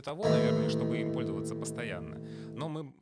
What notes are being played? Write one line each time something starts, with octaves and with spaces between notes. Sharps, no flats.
D#2 A2 D#3 E3